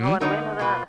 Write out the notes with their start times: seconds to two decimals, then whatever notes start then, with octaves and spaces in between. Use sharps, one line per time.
0.20 D3 G#3 B3 D#4 A#4
0.59 B2 A#3 F4 B4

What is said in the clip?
Nova novel·la de...